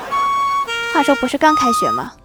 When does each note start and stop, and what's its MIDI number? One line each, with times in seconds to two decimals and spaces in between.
0.11 0.65 85
0.67 1.28 70
1.47 1.97 87